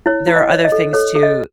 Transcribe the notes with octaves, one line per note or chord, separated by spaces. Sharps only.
E4 C#5
E4
D#5
C#5
D#5
A4
A4 C#5
A4
D#5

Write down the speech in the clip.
There are other things too